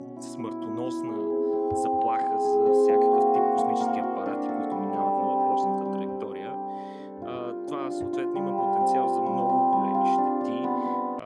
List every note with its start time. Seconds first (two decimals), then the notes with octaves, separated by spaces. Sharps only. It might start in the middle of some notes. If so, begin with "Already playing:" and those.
Already playing: B2 C#4
0.16 E4
0.39 E4
0.62 E4
0.85 E4
1.07 G#4
1.30 C4
1.53 C4
1.75 C4
1.99 C4
2.21 G#4
2.44 G#4
2.66 C4
2.89 A#3
3.12 F#4
3.35 F#4
3.58 A#3
3.80 A#3
4.03 F#4
4.26 D4
4.49 A4
4.71 G3
4.94 G3
5.17 C4
5.40 G4
5.63 G3
5.85 G3
6.09 C4
6.31 G4
6.53 D4
6.76 A4
6.99 D4
7.22 F4
7.44 F4
7.68 D4
7.90 F4
8.13 F4
8.35 G3
8.58 G3
8.81 C4
9.03 F4
9.26 G3
9.49 C4
9.72 G3
9.94 F4
10.18 D4
10.41 D4
10.64 B3
10.85 B3